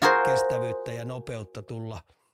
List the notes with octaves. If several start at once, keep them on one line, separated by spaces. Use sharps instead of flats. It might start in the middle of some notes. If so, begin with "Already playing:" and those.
F4 F#4 G#4 A#4 C5